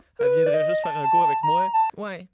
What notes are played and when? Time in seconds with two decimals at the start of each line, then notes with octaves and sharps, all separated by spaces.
0.19 A#4
0.23 B4
0.46 D5
0.54 D#5
0.84 A5
1.04 A5
1.23 A5
1.43 A#5
1.74 A5